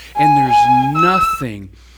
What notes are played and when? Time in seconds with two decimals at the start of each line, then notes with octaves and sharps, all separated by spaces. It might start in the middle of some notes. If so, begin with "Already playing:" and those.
0.17 G#5
0.48 G#5
0.96 E6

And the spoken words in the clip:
and there's nothing